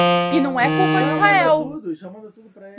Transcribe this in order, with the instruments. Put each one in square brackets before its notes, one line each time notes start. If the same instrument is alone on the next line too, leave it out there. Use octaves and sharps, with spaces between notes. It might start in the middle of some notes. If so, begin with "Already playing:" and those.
Already playing: [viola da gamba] F3
D#3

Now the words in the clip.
E não é culpa de Israel tudo, já manda tudo pra eles.